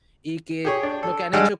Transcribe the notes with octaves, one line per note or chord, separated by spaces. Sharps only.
G4 G#4 C#5
D4
A4
G3 G#3 D4 F#5 E6